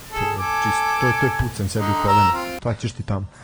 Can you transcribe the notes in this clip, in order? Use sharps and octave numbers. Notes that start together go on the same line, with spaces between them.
G#4 A4
A4 G#5 D6
D3 D#4
A#4 A#5 E6
C4 F4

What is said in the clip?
to je čisto to je to je pucanj sebi u koleno šta ćeš ti tamo